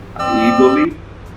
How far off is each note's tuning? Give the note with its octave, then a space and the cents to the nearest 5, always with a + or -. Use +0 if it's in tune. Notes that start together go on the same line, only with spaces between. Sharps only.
C4 +0 D5 +40 E6 +25